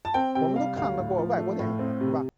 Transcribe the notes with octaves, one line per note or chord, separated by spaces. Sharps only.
A5
C4 G5
C3 G5
G3 F5
D2 F5
A2
F3
A3
A2
C4
C3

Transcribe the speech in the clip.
我们都看到过外国电影是吧？